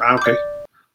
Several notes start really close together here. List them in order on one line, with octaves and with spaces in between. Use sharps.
G6 D6 D5